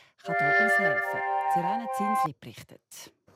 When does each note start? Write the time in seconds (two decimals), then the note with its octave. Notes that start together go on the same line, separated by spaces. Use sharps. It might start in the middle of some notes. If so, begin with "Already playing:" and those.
0.25 G4 D5 F5
1.03 C5 G5 A#5
1.82 C5 G5 C6